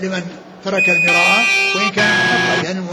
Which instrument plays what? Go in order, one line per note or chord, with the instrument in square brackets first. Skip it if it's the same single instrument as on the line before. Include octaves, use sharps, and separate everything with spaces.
[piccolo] D#7
[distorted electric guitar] G4
[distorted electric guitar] F2 B2 [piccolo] G#6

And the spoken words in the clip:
لمن ترك المراء وإن كان محقا. يعني